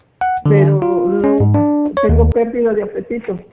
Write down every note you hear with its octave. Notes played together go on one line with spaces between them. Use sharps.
F#5
D3
F4
C#4
G#2
D4
C#5
D#2